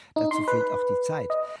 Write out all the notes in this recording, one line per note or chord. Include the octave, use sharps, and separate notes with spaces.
D#4
C6
B4
D#5